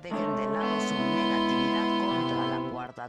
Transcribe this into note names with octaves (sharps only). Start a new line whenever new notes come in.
G#3 A3 D4 C#5
B3 C6
E4
C3